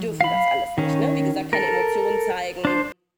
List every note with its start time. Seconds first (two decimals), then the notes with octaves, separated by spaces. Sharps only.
0.21 F5 B5
0.78 D#3 C#4
1.53 A4 A#4
2.65 D4 C5